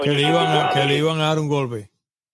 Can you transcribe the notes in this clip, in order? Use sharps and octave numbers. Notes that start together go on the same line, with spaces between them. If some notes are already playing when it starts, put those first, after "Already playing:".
G2 E3 F#5